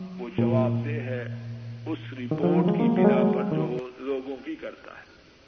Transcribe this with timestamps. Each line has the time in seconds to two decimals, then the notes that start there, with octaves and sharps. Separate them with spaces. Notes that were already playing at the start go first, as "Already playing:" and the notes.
Already playing: F#3
0.38 A#2
2.31 D#3
2.43 F3
2.55 F#3
2.68 G#3
2.80 A#3
2.98 F#3
3.04 G#3
3.51 D#3